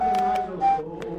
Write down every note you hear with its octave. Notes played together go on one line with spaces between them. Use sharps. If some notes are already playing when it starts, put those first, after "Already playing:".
Already playing: F#5
G5